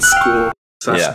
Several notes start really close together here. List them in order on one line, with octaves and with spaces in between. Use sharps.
F#6 E6 G5 F5 C#6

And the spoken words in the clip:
school, so that's Yeah.